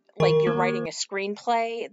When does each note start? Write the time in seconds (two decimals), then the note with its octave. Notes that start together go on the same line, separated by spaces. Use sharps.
0.20 D#3 A#4
0.47 A#3